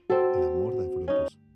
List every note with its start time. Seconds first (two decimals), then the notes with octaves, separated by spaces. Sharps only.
0.10 C4 F#4 A4
1.08 C#4 D#4